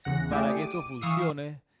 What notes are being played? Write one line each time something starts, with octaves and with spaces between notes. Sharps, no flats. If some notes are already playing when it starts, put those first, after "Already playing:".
E2 C#3 F#5 A#6
A3 E4 G4 G#4 D5
D6 D#7
E3 F5 C#6 D#6 E6 C7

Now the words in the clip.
para que esto funcione